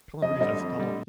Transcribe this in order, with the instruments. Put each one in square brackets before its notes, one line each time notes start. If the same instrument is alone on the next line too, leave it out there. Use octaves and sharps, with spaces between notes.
[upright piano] F2 [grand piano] D#5
[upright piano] D3 G3 [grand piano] D#5
[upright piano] F2
D3 G3